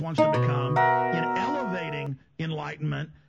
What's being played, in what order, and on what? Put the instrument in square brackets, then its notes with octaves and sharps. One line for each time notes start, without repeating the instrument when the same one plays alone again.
[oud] D#4
B2
[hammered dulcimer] A#4 E5 F#5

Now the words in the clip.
wants to become, in elevating enlightenment.